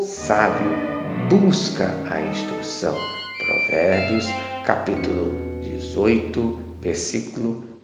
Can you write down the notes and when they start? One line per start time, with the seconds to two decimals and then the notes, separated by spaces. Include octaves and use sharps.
0.18 D#2 D3 B4 D5 D#5
1.03 F3 F#3 G#3 A3 B3 D4
1.53 D#3 C#4
2.14 G3 B3 D#4 A4
2.94 C6 F#6
3.36 D7
3.89 E5 F5
4.24 C4
4.93 E2 B2 F3 B3 C#4 C#7